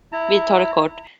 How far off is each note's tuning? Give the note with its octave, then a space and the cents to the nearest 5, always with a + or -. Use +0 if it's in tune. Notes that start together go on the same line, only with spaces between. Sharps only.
E4 +0 A#5 -35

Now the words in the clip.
vi tar det kort.